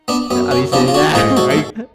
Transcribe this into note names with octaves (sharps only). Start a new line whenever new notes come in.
B3 D4
F#2 B3
C#4
C#3 F3 B3 D4
F4
D4 F#4
G#2 F4 G#4
F#4 A4
A4